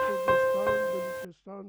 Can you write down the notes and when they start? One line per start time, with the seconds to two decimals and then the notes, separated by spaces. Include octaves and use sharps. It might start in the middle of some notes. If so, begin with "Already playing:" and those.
Already playing: C5
0.28 C5
0.67 C5